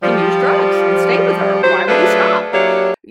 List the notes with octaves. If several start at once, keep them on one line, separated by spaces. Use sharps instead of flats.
F3 G3
F#3 C5
F#3 A3 D4 F4 G#4 B4
F#3 A#3 D4 E4 G4 C#5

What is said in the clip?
can use drugs and stay with her. Why would he stop?